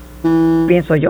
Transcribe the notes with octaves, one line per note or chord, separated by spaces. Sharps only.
E3